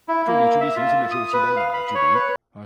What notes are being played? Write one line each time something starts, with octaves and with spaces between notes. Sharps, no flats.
E4
A#3
E5
F4
D#6
B4
F5
B5
C#5
B4